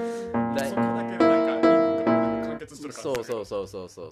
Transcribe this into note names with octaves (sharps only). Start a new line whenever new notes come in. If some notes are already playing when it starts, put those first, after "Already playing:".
Already playing: A#3
A#2
A#2
A#3 E4
A#3 E4
A#2 E4